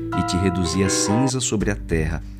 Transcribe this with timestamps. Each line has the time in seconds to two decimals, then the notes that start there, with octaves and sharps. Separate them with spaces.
0.12 F5 B5 E6 F6
0.64 G4 C6
0.83 D#4 F#4 G4 B4
1.06 D#5 G5 A#5 B5